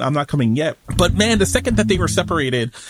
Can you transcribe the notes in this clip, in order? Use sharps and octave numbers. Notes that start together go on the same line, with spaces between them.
A1 C#3
F#2 C3
F2 C#4
A2 A3
E2 G#2